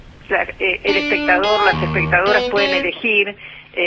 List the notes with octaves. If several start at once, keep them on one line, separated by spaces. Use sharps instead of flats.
D4
G#4
D#2
B3
C#4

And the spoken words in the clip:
eh, el espectador, las espectadoras pueden elegir